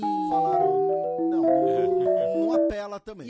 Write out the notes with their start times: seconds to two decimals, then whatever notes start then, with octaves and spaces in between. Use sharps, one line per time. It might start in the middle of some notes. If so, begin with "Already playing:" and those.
0.02 D#4 G#5
0.17 D#4
0.31 B4 G5
0.46 F#4
0.53 F5
0.60 G4 F#5
0.74 G4
0.89 D5
1.04 B4
1.18 E4
1.33 E4
1.43 E5
1.48 C5 F5
1.62 G4
1.77 F#4
1.91 F#4
2.06 D5 E5
2.20 B4
2.34 E4
2.49 E4 D5